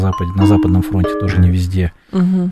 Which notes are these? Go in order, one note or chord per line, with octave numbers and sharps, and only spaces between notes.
C6
D#4 B5
G#4 D5
F#2